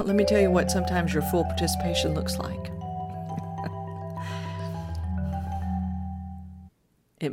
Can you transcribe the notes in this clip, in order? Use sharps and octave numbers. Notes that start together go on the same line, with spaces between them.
E2 D5
C5
E2 D5
F#3 E5
D3
E2 F#5
E2
F#3
D3
G5
E2 F#5
E2
E5
F#3 G5
F#5
D3
D5
E2 C5
E2
F#3
D3
G2
E3
G2
E3 F#5
G2 F#5
E3
G2 G5
E3
G2 G5
E3
G2
E3
G2
E3
G2
E3
E2
E2
F#3
D3
E2 G5
E2 G5
F#3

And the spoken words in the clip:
let me tell you what sometimes your full participation looks like. It